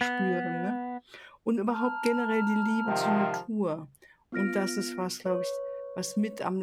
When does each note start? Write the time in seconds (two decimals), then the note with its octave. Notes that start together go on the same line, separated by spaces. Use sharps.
0.01 B3
1.69 A5 A#5 F6
2.86 C3 D#3 F3
4.32 B3 F4 F6 A#6 D7
5.25 B4 C#5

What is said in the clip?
spüren. Ne? Und überhaupt generell die Liebe zur Natur. Und das ist was, glaube ich, was mit am